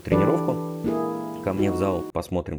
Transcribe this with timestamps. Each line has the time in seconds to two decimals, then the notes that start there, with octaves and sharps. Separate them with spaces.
0.11 E3 D4 G4 A4 B4 D5
0.84 A#3 E4 G#4
1.57 D#4 F#4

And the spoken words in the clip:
тренировку. Ко мне в зал посмотрим